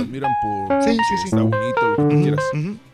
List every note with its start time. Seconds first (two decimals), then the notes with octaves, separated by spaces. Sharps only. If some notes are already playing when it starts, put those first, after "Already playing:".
0.24 G#5
0.70 C#4
0.99 A#5
1.32 A2
1.53 C5
1.77 A#4
1.98 D3
2.38 C5